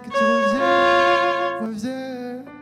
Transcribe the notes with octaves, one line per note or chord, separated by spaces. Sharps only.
C#5
F4 C#5